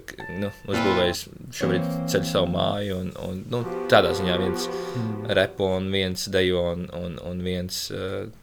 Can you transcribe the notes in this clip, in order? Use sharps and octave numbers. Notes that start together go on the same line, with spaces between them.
A5
A#2 E3 C4 F4 A4 B4
E3 A#3 C4 C5 C#5
F3 B3 F#4 G4